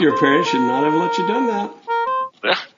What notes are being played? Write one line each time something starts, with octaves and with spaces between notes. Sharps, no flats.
C5
A#4
A#4
C5